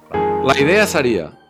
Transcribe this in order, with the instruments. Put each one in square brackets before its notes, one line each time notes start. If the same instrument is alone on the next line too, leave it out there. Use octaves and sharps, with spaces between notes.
[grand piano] F2 D#3 G#3 [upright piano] G#4
[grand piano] F2 D#3 G#3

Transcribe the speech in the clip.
Vale. La idea seria...